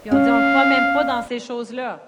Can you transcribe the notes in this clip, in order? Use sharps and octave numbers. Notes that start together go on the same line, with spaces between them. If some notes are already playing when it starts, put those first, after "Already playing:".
C#4 F5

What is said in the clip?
Puis on dit on croit même pas dans ces choses-là.